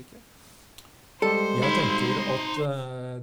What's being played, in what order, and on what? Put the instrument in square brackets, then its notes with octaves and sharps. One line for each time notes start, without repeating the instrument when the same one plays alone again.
[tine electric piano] G3 G#3 G4 [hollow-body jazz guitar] A4 [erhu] C5
[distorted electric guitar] D#4 B5